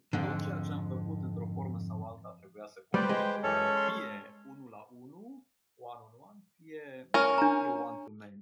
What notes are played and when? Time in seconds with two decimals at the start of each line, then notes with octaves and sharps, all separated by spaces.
0.13 F2 G#2 D3
2.94 G3 G4 B4 C5 D5 G5
3.09 G#3 G5
3.43 F#2 E3 C#4 A4 C#5
3.76 C6
7.14 C#4 A#4
7.38 D4 A#5